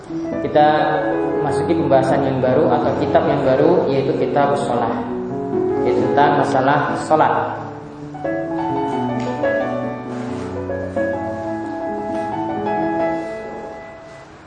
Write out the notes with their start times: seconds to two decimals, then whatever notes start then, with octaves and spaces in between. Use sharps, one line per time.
0.09 E3
0.24 E5
0.32 A2 B4 D5
0.54 E3
0.77 D3 A4 C#5
0.94 A4 C#5
1.00 E4
1.11 G#4 B4
1.22 D3
1.28 G#4
1.45 F#2 G#4
1.68 E3
1.90 F#2
2.13 A3
2.36 B2
2.58 E4
2.81 F#2 F#4 A4
2.98 G#4
3.04 E3
3.26 E3
3.32 F#4 A4
3.42 A4
3.49 C#4 G#4
3.59 F#4
3.66 G#4
3.72 G#3
3.83 G#4
3.95 C#4
4.00 F#4
4.17 B3 F#4
4.40 G#3
4.62 D4
4.85 B3
5.07 F#3
5.30 C#3
5.53 A2 F#4
5.70 G#4
5.76 C#4
5.86 F#4 A4
5.98 A2
6.03 G#4 B4
6.20 C#4 F#4 A4
6.38 G#4 B4
6.43 C#4
6.54 A4 C#5
6.66 D3
6.71 B4 D5
6.88 A2 D5 F#5
7.11 A2
7.34 A3
7.57 D3
7.79 D3
8.01 D3
8.14 F#5
8.24 E3 C#5 E5
8.47 E3 G#5
8.58 F#5 A5
8.69 C#3
8.75 F#5 A5
8.92 B2 F#5 A5
9.09 D5 F#5
9.15 A3
9.26 B4 D5
9.38 D4
9.43 C#5 E5
9.60 B2 D5 F#5
9.83 A3
10.05 B2
10.28 F#2
10.42 A4
10.51 F#2 B4
10.69 F#2 C#5
10.82 D5
10.96 A2 C#5 E5
11.13 E5 G#5
11.19 E4
11.30 E5 G#5
11.41 E4
11.47 E5 G#5
11.64 D4 E5 G#5
11.80 E5 G#5
11.86 G#3
11.98 E5 G#5
12.09 A2
12.14 E5 G#5
12.32 E3 F#5 A5
12.49 D5 F#5
12.54 G#3
12.66 E5 G#5
12.77 E3
12.82 E5 G#5
12.99 A3 E5 G#5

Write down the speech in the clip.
Kita memasuki pembahasan yang baru atau kitab yang baru yaitu kitab sholat. Yaitu tentang masalah sholat.